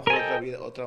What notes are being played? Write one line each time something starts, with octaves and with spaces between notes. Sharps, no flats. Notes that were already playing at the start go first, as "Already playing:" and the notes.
A4 A#4 D#5 G5 G#5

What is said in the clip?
mejor otra vida, otra,